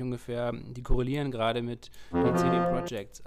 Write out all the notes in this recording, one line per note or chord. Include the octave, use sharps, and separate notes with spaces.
F2
B2
F3